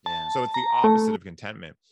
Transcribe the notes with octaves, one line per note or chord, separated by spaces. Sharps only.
A5
A#5
A3